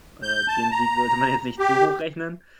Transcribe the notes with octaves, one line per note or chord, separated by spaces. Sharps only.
G6
A5
A#5
G4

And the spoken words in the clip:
äh, den Sieg sollte man jetzt nicht zu hoch rechnen,